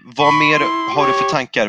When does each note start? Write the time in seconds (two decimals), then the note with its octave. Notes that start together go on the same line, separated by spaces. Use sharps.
0.21 B5 C#6
0.55 E4 C6
0.96 G4 C#5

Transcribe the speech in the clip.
Vad mer har du för tankar?